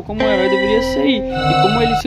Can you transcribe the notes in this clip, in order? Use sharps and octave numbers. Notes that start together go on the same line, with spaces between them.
C4 B5
D3 D#3 F#5 E6